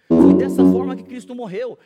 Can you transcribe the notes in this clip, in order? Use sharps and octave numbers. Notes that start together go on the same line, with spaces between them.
E2
F#2
F#2